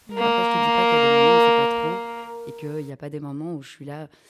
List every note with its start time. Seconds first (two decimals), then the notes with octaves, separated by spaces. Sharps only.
0.14 A#3 A#4